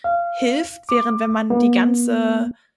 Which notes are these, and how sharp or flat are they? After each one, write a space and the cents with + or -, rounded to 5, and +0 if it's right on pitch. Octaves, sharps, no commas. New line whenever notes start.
F5 -20
D6 +20
B3 -45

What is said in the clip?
hilft, während wenn man die ganze